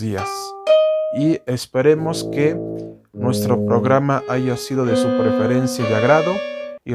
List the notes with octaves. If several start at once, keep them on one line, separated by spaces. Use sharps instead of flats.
G4
D#5
A1
G#2
G#4
B3 C5
C#5 D5